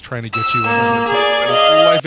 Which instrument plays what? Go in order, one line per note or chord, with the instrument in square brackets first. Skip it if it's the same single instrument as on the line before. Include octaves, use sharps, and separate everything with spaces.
[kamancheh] E6
A#3
G#4 D5
D#5 F5